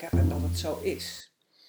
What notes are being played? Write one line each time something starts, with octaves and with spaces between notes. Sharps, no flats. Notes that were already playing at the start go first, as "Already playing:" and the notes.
F2